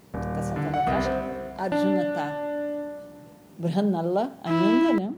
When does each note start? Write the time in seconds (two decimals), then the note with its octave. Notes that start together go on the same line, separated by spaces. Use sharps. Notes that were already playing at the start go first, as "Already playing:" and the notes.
0.14 D#1
0.56 D3
0.74 F#5
0.87 C2
1.05 C4
1.72 D4
4.49 E4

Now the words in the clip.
está sentado atrás. Arjuna está Brahmanala ainda, né?